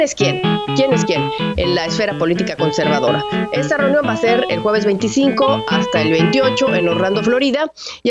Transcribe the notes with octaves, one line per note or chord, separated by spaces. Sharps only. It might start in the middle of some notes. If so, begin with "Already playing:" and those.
C#3 F#4
E3 G#3 G#4
C#3 G#4
E3 G#3 A4
C#3 A4
E3 G#3 B4
C#3 B4
E3 G#3
D3
F#3 A3
D3 A4
F#3 A3 A4
D3 G#4
F#3 A3
D3
F#3 A3
A2 E4
F#3 A3 F#4
A2 A4
F#3 A3
A2
F#3 A3
G#4
A2 A4
F#3 A3 B4
A2 A4
E3 A3 G#4
A2 B4
E3 A3 A4
A2 B4
E3 A3 G#4